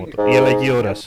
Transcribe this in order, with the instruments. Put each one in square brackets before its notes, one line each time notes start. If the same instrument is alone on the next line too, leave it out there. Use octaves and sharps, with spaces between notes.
[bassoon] G#2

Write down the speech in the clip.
νυχτώσει Η αλλαγή η ώρας.